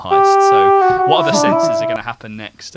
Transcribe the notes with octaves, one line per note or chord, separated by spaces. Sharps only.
G4
F#4
F#4
E4
D4
E4